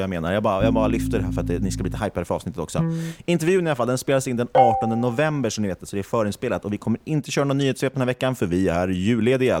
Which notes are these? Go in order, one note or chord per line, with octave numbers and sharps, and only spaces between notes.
A1 C4
E3
C5 G5